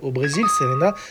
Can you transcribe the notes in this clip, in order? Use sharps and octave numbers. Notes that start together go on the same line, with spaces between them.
G#6
C#6
D#6